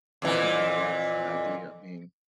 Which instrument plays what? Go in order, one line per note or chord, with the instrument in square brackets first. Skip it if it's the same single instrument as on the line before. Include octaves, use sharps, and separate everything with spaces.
[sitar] F2 A#2 E3